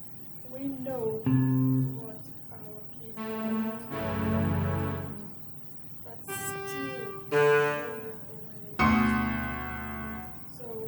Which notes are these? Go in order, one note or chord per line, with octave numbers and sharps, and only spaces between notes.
C3
A3 A#3
A1 F#2 C#3 E3 A3
G4
D3
D2 B2 C6 D#6 C#7